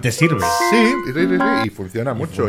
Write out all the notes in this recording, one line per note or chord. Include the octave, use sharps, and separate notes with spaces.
B4 D6
F5 A#5 C6 G6
F4 C6 B6 C7
F#6
A#3 C#4
C#5 G5 B5 C6 F6 G#6